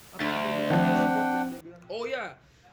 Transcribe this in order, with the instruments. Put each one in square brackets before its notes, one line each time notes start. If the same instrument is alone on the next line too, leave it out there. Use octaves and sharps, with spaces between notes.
[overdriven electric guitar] D2 [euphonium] D4 [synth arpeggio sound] A6
[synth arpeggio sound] D#3 F3 [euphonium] C4 [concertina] D4 F#5 G5